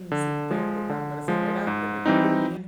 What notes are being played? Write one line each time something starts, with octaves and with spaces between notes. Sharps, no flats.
D3
F3 G#3
D3
F3 G#3
G#2
E3 G3 C4 D#4